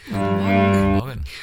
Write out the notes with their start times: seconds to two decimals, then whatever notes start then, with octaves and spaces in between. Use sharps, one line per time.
0.11 G2
0.43 G2